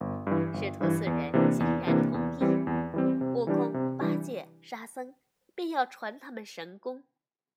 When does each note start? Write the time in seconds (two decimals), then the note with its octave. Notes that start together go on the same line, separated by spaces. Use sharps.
0.01 G1
0.27 G2 E3
0.54 G1
0.81 G2 E3
1.07 E2
1.34 C3 E3 A#3 D4
1.60 E2
1.87 C3 E3 A#3 D4
2.14 E2
2.41 E3 G3 C4
2.67 E2
2.94 E3 G3 C4
3.21 C3
3.47 E3 G3 D4 G4
3.74 C3
4.01 E3 G3 D4 G4